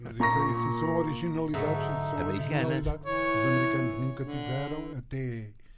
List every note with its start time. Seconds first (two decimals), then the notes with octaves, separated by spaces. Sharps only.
0.20 A#2 A#5 C#6 A#6
1.54 G#2 D3 F#3 D#4 E5
3.06 E3 C#5
4.23 D3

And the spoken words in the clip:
Mas isso, é, isso, são originalidades, isso são originalidades. Os americanos nunca tiveram, até,